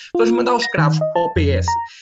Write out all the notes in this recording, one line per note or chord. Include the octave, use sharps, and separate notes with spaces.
F4
A#6
D#3
D#5
A5
F2
A#5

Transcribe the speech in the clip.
Vamos mandar os cravos para o PS.